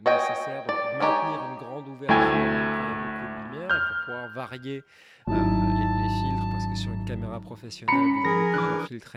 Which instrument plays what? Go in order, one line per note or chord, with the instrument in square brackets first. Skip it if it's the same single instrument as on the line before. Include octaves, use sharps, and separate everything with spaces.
[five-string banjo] C#5 D#5 G5 G#5
D5
D#4 G4 C#5 G#5
[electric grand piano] D2 A3 E4 G5 G#5 G#6
F6 G6
[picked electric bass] G#1 [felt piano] F#2 D#4 E4 [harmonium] A5
[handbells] C#4 A#5 [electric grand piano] B5 C#7
[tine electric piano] F3 [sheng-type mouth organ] G#4 A#4 [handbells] A#6
[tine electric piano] E3 D4 [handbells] D6 F#6